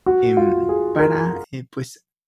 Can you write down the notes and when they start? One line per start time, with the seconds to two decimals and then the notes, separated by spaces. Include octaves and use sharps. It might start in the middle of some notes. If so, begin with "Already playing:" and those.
0.06 F#4
0.37 F4
0.69 G#4
0.99 A#4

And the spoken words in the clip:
em, para eh, pues